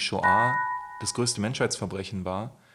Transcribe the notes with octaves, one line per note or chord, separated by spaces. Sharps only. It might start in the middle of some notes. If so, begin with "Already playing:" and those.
G#5 A5 B5 F#6 A#6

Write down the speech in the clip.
Shoah das größte Menschheitsverbrechen war